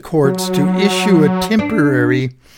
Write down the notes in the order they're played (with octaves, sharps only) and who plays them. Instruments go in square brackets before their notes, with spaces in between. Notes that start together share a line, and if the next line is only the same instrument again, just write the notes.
[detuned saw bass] F#3
[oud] D4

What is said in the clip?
courts to issue a temporary